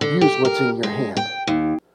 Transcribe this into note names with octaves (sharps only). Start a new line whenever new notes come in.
D3
G4
A#4
G#3
G5
D#2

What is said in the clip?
Use what's in your hand.